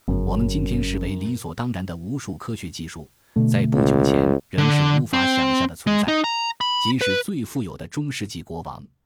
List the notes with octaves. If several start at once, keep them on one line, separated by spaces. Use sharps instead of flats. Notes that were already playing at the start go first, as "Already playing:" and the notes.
G1 F#2 C#3
B2 D3 A3
C#2
D3
C4
G#3
D#4
A#5
B5
B4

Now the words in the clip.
我们今天视为理所当然的无数科学技术，在不久前仍是无法想象的存在。即使最富有的中世纪国王，